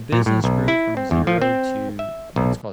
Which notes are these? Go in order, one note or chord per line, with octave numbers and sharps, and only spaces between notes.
A#2
A2
B1
E4
C4
E2
F3
C4
E5
B1